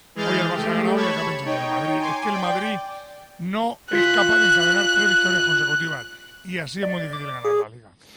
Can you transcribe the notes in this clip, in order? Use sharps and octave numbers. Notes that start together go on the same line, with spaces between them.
E3 G#3 G#4 F6 G6 A6
G#3 A3 G4
C#5 A5 B5 C#6 G#6
D#4 C#5 G5
G#5 C6 D6
D5 G5
F4 F#6 B6
D5
D6
G#4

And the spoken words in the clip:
Hoy el Barça ha ganado y el que ha pinchado es el Madrid. Es que el Madrid no es capaz de encadenar tres victorias consecutivas y así es muy difícil ganar la liga.